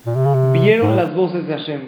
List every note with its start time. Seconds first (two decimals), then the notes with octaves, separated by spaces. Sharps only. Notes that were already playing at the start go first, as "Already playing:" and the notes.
0.06 A#2
0.15 C3
0.25 C#3
0.34 C3
0.82 G#2
0.89 A2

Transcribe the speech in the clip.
vieron las voces de Hashem.